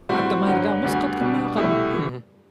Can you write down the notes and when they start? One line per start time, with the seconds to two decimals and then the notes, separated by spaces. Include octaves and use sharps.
0.09 A2 G3 C4 F#4 C5
0.47 G2 D3 F#3
0.84 D2 D3 G3 B3 F#4
1.20 B2 G3 D4
1.57 C2 B2 A3 E4 G4
1.94 E3